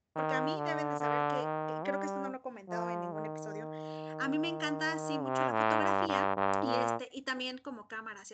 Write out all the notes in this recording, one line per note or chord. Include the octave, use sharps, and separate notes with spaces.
D#3
D3
D3
D#3
G3
F3
D#3
C3
A2
G2
G2
G2
A#2